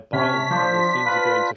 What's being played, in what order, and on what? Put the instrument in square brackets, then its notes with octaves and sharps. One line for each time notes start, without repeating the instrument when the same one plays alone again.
[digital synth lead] C3 [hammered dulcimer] C#4 C#5 A5 [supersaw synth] B6
[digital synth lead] F3 [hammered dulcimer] D4 C5
[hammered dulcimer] F4 [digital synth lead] B4